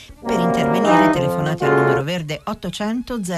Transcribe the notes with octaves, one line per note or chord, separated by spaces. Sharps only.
F#2 C3 G3 A#3
G2 E3 D#4
F2 F3
A#2 C#3 G#3 F4 F#4 A4